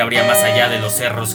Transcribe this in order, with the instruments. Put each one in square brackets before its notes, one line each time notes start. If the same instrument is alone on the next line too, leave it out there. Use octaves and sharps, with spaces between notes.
[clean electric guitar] G3 [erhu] D#5